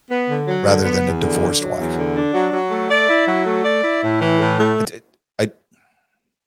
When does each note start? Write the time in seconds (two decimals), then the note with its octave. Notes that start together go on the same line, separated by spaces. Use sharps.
0.11 B3
0.29 D3
0.48 F#3
0.66 D3
0.85 B3
1.04 E2
1.22 D3
1.40 D4
1.60 F#3
1.78 E2
1.96 D3
2.16 D4
2.34 F#3
2.53 F#3
2.71 A3
2.90 D5
3.09 E4
3.27 F#3
3.46 A3
3.65 D5
3.83 E4
4.02 A2
4.21 E3
4.40 A2
4.58 A3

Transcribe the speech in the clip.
rather than a divorced wife. I, I